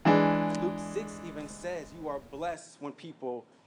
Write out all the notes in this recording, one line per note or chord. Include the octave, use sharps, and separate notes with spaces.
E3 G#3 D4